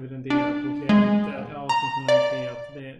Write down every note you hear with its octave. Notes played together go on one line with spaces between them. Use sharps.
D4
G#3
A#5
D5